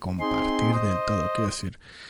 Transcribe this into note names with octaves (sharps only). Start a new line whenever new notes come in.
C4 D#4 G#4 C6
C5 D#5